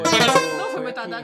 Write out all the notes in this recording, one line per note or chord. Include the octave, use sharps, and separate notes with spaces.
E4
A3
A#3
C4
C5